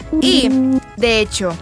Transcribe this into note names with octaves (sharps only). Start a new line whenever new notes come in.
D#4
C4
C4
C4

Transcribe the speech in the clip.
Y, de hecho,